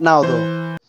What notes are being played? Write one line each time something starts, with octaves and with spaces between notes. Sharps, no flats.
E3 C5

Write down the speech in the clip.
now though.